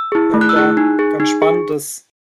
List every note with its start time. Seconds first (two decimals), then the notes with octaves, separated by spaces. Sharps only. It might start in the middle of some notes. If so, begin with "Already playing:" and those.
Already playing: E6
0.12 E4 G#4
0.34 A3
0.41 F#6
0.49 E6
0.56 E4 G#4 F#6
0.77 D#4
0.99 G#4
1.20 D#4
1.42 G#4